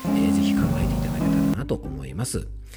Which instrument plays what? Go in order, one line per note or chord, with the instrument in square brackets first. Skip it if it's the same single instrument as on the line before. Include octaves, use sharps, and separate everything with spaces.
[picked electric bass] F3 G#3 C#4
C3 D#3 F#3 A#3
E3 G#3 C#4